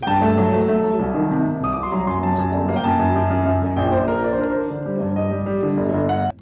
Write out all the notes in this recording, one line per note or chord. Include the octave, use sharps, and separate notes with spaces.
G5
G2 A5
A3
F#3
A3
A3
F#3
C2
D#3
C3
C3
C2 D#6
C2 D6
C6
F#3 A#5
F#2 C6
F#3 A5
F#2
G1
A#3
G5
F#2 A5
F#2
F#2
F#2
F#2
F#2
A#1 G5
A#1 C5
A#1 A#4
D4 D5
C5
D4 A#4
D4 C5
D3
G3
G2
G3 D#5
G3
G3
D3
G1
G1
F#5